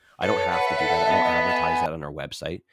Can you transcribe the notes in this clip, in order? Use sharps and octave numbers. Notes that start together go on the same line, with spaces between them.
A4 B4
C#5
B4 F#5
E5
A4 F#5
E5
B3 D#5
D#5
E5
A5
G#5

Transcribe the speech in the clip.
I don't have to do that. I don't advertise that on our website.